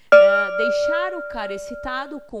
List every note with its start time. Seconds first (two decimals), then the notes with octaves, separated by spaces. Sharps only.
0.12 D5 F6